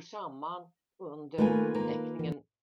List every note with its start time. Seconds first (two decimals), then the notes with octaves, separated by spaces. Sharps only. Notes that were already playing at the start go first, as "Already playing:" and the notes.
1.38 D#3 A3 A#3 F4 B4 G#5
1.74 A#3
2.19 E3